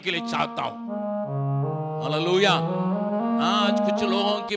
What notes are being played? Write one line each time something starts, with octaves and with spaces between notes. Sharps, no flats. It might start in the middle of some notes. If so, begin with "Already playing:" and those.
A#3
G#3
C#3
D#3
E3
F#3
G#3
G#3
A#3
G#3
A#3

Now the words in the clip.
के लिए चाहता हूँ। हालेलुया। आज कुछ लोगों की